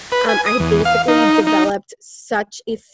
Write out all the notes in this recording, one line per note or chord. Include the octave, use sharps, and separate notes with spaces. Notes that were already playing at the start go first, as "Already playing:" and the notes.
B4
G#5
D#6
E2
F5
D#4
D#4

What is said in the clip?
Um, I basically developed such a